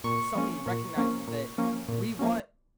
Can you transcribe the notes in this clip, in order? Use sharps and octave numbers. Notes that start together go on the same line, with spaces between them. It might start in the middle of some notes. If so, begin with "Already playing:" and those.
A#2 C#6
F3 A#3 C#4
A#2
F3 A#3 C#4
A#2
F3 A#3 C#4
A#2
F3 A#3 C#4